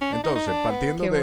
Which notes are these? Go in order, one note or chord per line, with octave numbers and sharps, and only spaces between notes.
C#4
D4
D#4
D#4
D4
B3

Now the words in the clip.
Entonces, partiendo Qué de...